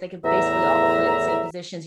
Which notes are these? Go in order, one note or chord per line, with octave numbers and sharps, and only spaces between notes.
E2 A2 E5 A#5